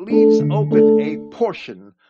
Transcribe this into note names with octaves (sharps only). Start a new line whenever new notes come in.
A3 D4 A4
D3
A3 D4 A4